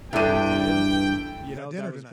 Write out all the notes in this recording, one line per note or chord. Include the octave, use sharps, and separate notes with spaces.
E2 G2 E4 A4 G5 D#7